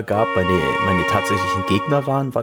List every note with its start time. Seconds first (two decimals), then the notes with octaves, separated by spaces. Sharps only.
0.14 C#4 A#4 C#6